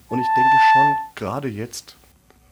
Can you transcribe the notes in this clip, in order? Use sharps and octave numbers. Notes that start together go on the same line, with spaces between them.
A5